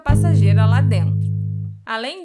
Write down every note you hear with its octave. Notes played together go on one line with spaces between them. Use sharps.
G#2 D#3